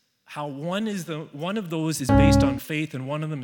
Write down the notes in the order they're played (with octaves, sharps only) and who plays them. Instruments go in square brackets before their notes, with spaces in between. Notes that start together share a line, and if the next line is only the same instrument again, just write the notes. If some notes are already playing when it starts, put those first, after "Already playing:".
[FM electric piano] C2 G#2 [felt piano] C#4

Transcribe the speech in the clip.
How one is the one of those is based on faith, and one of them